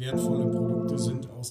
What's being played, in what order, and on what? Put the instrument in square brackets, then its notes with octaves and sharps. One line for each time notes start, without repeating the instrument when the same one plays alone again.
[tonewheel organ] A#2 F3 A3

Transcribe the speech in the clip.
wertvolle Produkte sind aus